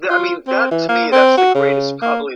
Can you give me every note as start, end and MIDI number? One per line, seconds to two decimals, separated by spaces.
0.10 0.35 65
0.47 0.68 60
0.71 0.87 52
0.89 1.07 58
1.12 1.34 60
1.37 1.53 66
1.55 1.95 49
2.02 2.20 58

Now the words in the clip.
I mean, that to me, that's the greatest, probably